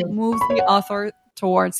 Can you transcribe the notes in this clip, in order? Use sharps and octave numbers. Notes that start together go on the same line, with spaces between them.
C#6
B5
C#5
F#5